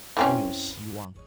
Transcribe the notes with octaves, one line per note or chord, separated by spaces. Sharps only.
E3 C4 C#4